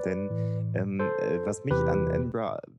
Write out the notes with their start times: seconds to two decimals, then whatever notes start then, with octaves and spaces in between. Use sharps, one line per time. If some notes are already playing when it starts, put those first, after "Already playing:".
Already playing: B4 D5
0.30 A2 E3
0.99 A4 C5
1.70 E2 C3 E3 G4 B4